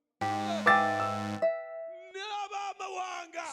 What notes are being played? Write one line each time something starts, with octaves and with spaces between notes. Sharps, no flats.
G#2 G4
B4 E5 F5 G5 G#5 D6 E6 A6
E6
E5